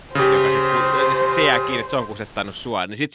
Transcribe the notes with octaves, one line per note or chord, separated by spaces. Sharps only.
C#3 G4 C5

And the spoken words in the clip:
joka sit, ku- ja sitten se jää kiinni, että se on kusettanut sua, niin sitten